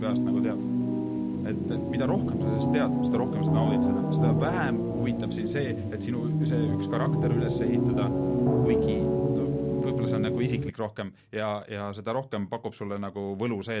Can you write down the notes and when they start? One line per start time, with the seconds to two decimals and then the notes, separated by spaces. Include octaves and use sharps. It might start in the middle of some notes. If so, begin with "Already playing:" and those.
Already playing: B2
0.09 D#4
0.27 B3
0.45 G3
0.63 B2
0.80 D#4
0.99 B3
1.16 G3
1.34 F#1
1.52 F3
1.69 C#3
1.87 E2
2.05 F#1
2.23 F3
2.40 C#3
2.58 E2
2.76 F#2
2.94 B3
3.11 G3
3.30 D#3
3.47 F#2
3.66 B3
3.83 G3
4.01 D#3
4.18 A#1
4.37 A#3
4.54 F3
4.72 A2
4.90 A#1
5.07 A#3
5.25 F3
5.44 A2
5.62 G2
5.79 G2
5.97 G3
6.15 D#3
6.33 G2
6.51 G2
6.68 G3
6.86 D#3
7.04 C#2
7.22 C#2
7.40 F#3
7.58 B2
7.75 C#2
7.93 C#2
8.11 F#3
8.28 B2
8.46 D2
8.64 A3
8.82 F#3
9.00 C#3
9.18 D2
9.35 A3
9.54 F#3
9.71 C#3
9.88 E1
10.06 F#3
10.25 C#3
10.42 D2